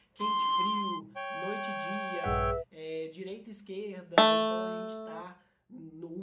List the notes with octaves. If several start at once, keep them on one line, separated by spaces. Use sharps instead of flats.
C6
C#5 G5
A#1 G2 G#4 B4 E5 F#5 E6
A3